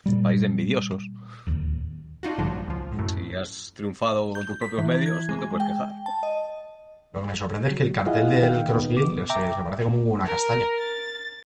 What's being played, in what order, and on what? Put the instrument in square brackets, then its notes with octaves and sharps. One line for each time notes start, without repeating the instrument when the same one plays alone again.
[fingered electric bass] A#2 G3
D1 D#2
[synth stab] D4 D#4 F4 F#4
A#1 G2 D3 F3 F#3
C#2 F3
F#2 A2
[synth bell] G6
B6
E3
G#6
G#3
G5
A5
D#5
[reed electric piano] F#3
E4 F4 G#4 D#5 F5 F#5
D#3 F5 G5
D#2 A#2 B3 D#4
D6
E5 G5 A#5 D6
[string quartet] A#4
A6